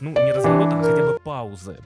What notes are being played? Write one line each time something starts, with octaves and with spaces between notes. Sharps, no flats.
D5
G4
E3 D4
A#4